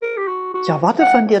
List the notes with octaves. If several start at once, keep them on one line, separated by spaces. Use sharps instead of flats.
A#4
G4
F#4
F#4
F#5